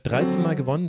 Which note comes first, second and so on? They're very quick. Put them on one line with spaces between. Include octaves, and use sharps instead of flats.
D3 F#3 C4